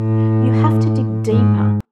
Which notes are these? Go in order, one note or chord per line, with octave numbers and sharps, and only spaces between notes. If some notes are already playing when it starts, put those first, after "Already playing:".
Already playing: A2
G#2